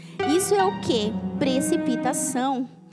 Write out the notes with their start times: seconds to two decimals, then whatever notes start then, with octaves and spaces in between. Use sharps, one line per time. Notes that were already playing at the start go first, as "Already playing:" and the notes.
0.19 G2 G4 F#5
0.59 F2 A#2 F#3 G3 A#3 A#5
1.39 D#4
1.95 C4 C#4